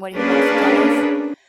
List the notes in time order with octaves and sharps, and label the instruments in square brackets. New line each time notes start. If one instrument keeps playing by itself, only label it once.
[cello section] A#3 C#4 D4 G#4 B4